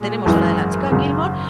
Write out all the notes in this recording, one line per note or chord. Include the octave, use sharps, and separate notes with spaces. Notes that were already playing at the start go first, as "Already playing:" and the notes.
Already playing: A#2 G#3
G#1 F#2 E3 G#3
G#1 F#2 C#3